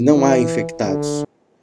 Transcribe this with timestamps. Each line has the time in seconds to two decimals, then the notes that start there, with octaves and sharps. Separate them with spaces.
0.14 E3
0.85 D3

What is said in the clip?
não há infectados?